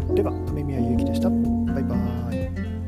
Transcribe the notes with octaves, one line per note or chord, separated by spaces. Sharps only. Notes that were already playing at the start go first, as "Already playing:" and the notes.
D#4 F#4
A#3 C#4
A#3 C#4
A#3
A#3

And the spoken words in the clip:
では、雨宮ゆうきでした。バイバーイ。